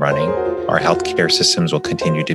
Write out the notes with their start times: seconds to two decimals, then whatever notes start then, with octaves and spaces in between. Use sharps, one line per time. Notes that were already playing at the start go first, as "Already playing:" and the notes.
Already playing: C#5
0.11 C5
0.19 A#4
0.28 G#4
0.37 F#4
0.45 F4
0.57 F4
0.69 F4
0.81 F#4
0.91 F4
1.03 F#4
1.84 F4
2.01 C5